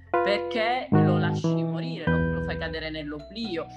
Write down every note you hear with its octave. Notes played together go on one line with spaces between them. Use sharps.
F4 B4
G#2 D#3 F#4
E3
E2 B4 G6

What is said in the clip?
perché lo lasci morire, lo, lo, fai cadere nell'oblio.